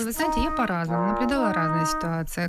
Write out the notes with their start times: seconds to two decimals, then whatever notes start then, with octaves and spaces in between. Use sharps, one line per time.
0.17 D#4
0.86 A#2
1.36 D#4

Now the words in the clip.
Ой, вы знаете, я по-разному наблюдала разные ситуации.